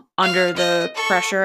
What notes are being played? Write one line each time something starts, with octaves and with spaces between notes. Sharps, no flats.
F5
D#5
A4 C#6